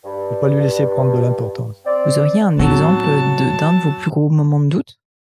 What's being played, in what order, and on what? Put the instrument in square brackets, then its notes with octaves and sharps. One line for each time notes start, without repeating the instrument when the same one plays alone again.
[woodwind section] G2
C4 D5
[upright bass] A2 [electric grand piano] F#3 [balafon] B3 C4 D#4 [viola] F#4 A5